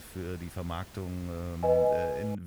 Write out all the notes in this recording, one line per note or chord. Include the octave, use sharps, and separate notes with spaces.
B4 D#5 G#5